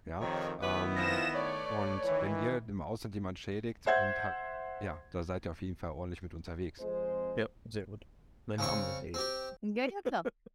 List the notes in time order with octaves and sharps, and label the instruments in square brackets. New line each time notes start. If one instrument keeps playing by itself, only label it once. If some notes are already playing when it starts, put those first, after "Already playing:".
[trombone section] F2 D#3 [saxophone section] C3 C#5
[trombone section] D#3 B3 E4 [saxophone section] G4 B4
[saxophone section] E3 F3 [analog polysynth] A#6 E7
[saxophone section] A3 B4 D5 [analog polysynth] C#5
[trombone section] D#3 E3
[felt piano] C5 E5 F#5 G6 G#6
[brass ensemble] F2 G#3 C5
[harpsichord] C#3 C4 C#6
C4 G4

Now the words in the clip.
Ja. Ähm, und wenn ihr im Ausland jemand schädigt und habt, ja, da seid ihr auf jeden Fall ordentlich mit unterwegs. Ja, sehr gut. Mein Name ist eh. Ja, ja, klar.